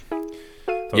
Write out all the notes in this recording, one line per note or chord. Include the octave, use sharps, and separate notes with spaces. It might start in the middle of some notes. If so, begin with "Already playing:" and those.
E4 G#4
F#4 A4 F5 D#7